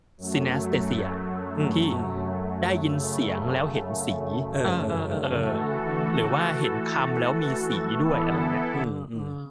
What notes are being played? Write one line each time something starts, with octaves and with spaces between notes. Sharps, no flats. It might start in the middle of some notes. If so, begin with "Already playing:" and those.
F#2 F#3 A3
F#2 C#3 A3
E3 A3 F#4 A4
E3 B3 E4 A4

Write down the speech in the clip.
synesthesia มที่อืมได้ยินเสียงแล้วเห็นสีเออเออเออเออหรือว่าเห็นคำแล้วมีสีด้วยอะไรเงี้ยอืมอืม